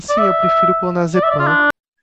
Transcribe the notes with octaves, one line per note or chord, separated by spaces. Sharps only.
D5
E5
D5
E5
D5
F4
D4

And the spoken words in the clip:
Sim, eu prefiro clonazepam